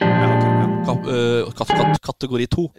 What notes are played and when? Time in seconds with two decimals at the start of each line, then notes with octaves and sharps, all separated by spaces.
0.01 A#2 F3 G#3 D4 G4
1.70 D#3 G3 D4 G#4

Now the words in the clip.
Ja, ok. Ja. Ka uh, kat kat kategori to.